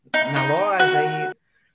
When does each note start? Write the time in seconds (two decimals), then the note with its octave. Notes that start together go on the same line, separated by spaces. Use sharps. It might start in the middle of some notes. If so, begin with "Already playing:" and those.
0.14 D#4
0.36 D#4
0.79 F#4